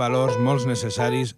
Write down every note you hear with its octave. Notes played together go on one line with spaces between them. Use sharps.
A4
B4
A4